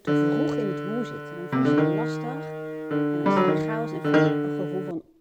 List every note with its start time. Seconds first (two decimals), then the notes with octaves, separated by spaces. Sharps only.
0.07 D3
1.52 C3
1.65 D3
1.78 D#3
2.91 D3
3.26 G3
3.36 F#3
3.48 D#3
4.04 D3
4.14 D#3
4.24 D3